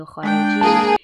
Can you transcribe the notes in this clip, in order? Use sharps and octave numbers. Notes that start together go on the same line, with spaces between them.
G#3 D4 G5
A#3 G#4 A5